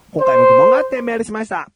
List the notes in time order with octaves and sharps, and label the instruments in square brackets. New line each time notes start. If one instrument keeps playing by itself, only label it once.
[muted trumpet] C5